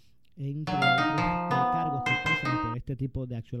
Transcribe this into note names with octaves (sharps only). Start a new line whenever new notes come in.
F#3
F5
D#4
F3
B3
C5
C5
D#4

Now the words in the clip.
entre otros cargos que pesan por este tipo de acción.